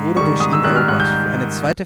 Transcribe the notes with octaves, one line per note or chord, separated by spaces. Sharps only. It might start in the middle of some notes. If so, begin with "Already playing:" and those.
Already playing: G#2
D#3 G3 C#6
G#2 D#6
E6
D#3 G3 F#6
F6
G#2 F#6
G6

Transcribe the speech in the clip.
wurde durch ihn erobert. Für eine zweite